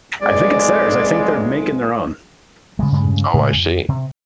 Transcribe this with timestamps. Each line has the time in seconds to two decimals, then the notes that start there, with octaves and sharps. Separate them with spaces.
0.22 B1 F2 G#3 D5
2.79 C#3 G3 G#3
2.92 G2 C#3 G#3 A3
3.34 A2 C#3 G#3 A3
3.54 F2
3.89 C3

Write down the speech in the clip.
I think it's theirs. I think they're making their own. Oh, I see.